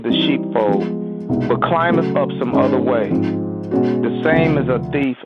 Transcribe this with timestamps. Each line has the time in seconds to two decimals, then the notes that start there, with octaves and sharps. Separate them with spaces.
0.08 E3 G3 C4 D#4
0.68 F3 G#3 B3
1.29 C2 B2 G#3 B3 D#4
1.89 C#3 F#3 A3
2.51 G#2 D#3 G#3 C#4
3.11 G#2 F3 G#3 C4
3.71 B2 G#3 C#4 F#4
4.32 D2 C3 F3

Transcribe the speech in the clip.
the sheepfold, but climbeth up some other way, the same is a thief